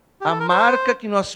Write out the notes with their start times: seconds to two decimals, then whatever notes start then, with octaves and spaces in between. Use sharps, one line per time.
0.21 G4
0.31 A4
0.40 A#4
0.49 C5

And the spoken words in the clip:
a marca que nós